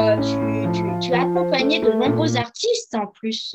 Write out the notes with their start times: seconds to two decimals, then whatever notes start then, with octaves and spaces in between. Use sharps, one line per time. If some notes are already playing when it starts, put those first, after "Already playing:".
Already playing: A2
0.18 C#4
0.41 A2
0.64 F3
0.88 F4
1.13 F3
1.35 C5
1.59 A3
1.82 A3
2.06 A#2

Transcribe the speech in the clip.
tu, tu, tu, as accompagné de nombreux artistes en plus.